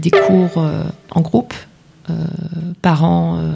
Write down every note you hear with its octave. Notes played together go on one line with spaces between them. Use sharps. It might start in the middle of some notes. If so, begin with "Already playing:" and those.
G4 D5 E5